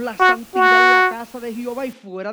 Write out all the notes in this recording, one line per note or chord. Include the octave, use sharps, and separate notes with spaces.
F#4
F#4